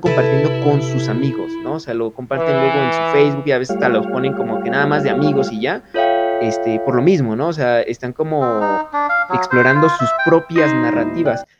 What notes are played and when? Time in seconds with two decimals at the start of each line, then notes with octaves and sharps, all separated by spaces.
0.06 C3 E4 A4 B4
2.34 E3
3.69 G3 A3 F4 G4 C#5 F5
5.94 F4 A4 C#5 E5 F5 G5
8.41 C4
8.61 D#4
8.93 D4
9.09 F5
9.29 F#3
9.51 C5
9.75 F4
9.99 E5
10.19 G5
10.56 D#4 C5 D#5
10.94 E1 A#2 E4
11.25 D5 G5 F#6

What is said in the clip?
compartiendo con sus amigos, ¿no? O sea, lo comparten luego en su Facebook y a veces hasta los ponen como que nada más de amigos y ya, este, por lo mismo, ¿no? O sea, están como explorando sus propias narrativas.